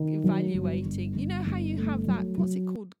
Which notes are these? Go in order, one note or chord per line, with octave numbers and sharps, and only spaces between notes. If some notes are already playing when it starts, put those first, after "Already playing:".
Already playing: D#3
F#3
G1
G1
G1
G1
A3
F#3
F#3